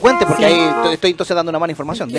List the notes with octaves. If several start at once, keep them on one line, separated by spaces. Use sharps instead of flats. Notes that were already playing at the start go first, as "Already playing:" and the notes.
F4 C6
G#4
F4
G#4 C#6
A#3 D#6